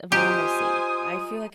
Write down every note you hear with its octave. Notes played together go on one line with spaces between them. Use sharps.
F4 G4 C5 D#5 G#5 A#5 D#6